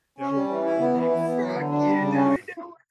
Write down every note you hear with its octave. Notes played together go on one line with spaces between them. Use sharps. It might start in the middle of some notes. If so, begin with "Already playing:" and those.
C#4
G3
E3
E4
B3
E3
E4
B3
F#3
D3
D4
G3
C#3
C#4